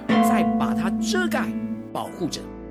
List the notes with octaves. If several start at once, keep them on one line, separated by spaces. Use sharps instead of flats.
A#2 A3 B3 A#4 F5 C6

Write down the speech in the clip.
再把他遮盖保护着。